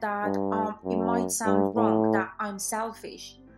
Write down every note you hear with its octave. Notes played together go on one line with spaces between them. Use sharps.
G2
F#2
G2
A2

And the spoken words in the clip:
that um, it might sound wrong that I'm selfish.